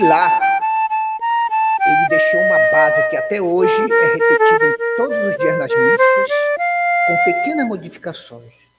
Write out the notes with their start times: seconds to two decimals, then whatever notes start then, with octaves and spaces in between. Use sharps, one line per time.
0.01 A5
0.20 A5
0.40 G5
0.61 A5
0.90 A5
1.21 A#5
1.50 A5
1.80 G5
2.10 D#5
3.59 A4
3.89 A#4
4.19 A#4
4.39 A4
4.59 A#4
4.79 A#4
5.09 D5
5.38 C5
5.68 A#4
5.98 C5
6.29 D5
6.58 F5